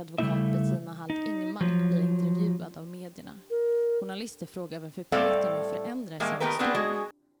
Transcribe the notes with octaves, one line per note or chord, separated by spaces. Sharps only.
C#3 G3 A3 C4 E4 E5
D#4
F3 F#3
A#4
A2 G3 C4 A4 D5 F5
A2 D#3 G3 G#3 A#3
D#3 A3 B3 G4 A#4 B4
B3 C4 D4 F4 G#4 B4
G#3 F#4 G#4